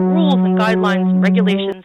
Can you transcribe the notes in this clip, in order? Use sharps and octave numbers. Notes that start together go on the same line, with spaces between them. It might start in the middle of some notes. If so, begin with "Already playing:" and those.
Already playing: F#3
F#3
G3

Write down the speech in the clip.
rules and guidelines and regulations